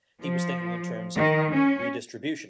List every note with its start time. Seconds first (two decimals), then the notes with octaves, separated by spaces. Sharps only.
0.22 F3
1.17 D#3
1.56 C#4